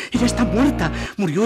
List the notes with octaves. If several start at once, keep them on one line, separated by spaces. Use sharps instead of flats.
A#1 D#4